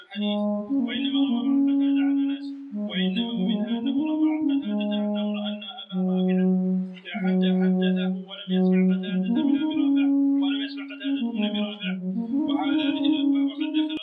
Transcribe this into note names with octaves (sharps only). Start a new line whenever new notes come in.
G#3
C#4
A#3
C#4
C#4
A#3
C#4
G#3
F#3
A#3
F#3
A#3
G#3
A#3
C#4
C#4
D#4
D#4
C#4
G#3
F#3
G#3
F#3
F#3
G#3
F#3
A#3
D#4
C#4
D#4
C#4
C#4
A#3
G#3
G#3
F#3
F#3
A#3
C#4
D#4
C#4
D#4
C#4
D#4
C#4
D#4
C#4
D#4
C#4
D#4
D#4